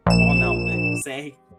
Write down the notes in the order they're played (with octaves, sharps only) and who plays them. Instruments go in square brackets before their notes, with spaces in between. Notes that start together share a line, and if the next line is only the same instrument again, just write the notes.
[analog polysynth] A#1 E7